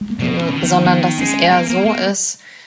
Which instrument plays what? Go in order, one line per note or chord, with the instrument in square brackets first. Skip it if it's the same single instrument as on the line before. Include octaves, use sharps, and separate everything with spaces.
[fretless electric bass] G#3
A#3
[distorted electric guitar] B2 [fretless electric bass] B3
[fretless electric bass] C#4
[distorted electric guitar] D#3
[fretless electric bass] B3
[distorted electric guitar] D#3 [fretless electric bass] B3
[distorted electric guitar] G#3 [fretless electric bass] C#4
[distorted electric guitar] A#3 [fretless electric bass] B3
[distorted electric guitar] A#3
A#3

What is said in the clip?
sondern dass es eher so ist,